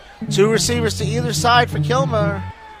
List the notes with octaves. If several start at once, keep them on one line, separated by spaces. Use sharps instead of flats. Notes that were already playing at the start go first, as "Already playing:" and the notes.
A3
D3 G#3
F#3
F3
F#2
D#3
D3 F3
E3
F#2 D#3
D3
D3 D#3
E3
F#2
E3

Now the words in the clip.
Two receivers to either side for Kilmer.